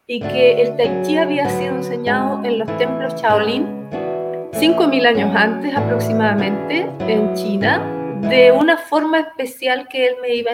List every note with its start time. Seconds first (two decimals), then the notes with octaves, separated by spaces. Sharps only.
0.21 D3 A3 D4 F#4
0.83 C#3 F#3 C#4 F#4
1.45 D3 F#3 B3 F#4
2.06 C#3 G#3 C#4 F#4
2.68 C#3 E3 A3 E4
3.30 C#3 G#3 B3
3.91 E3 B3 D4 F#4
4.53 E3 A3 C#4
5.15 F#3 C#4 F#4
5.76 A2 E3 A3 D4 F#4
6.38 C#3 E3 B3 D4 F#4
7.00 F#3 B3 E4
7.61 C#3 E3 B3
8.23 E3 G#3 B3 E4